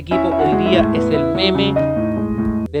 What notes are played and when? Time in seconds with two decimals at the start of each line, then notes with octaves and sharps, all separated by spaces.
0.11 C#4 E4 E5
0.31 E4 E5
0.39 F#4 F#5
0.52 G#3
0.66 E4 E5
0.73 A2
0.93 B3
1.14 E4
1.35 F#3
1.55 C#3
1.76 D#4 D#5
1.96 A2
2.16 G#3
2.38 A2